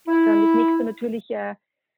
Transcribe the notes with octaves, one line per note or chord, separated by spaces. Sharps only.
E4